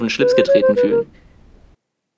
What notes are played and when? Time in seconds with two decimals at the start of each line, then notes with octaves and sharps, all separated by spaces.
0.20 B4
0.33 C5
0.48 C#5
0.61 C5
0.76 B4
0.90 A#4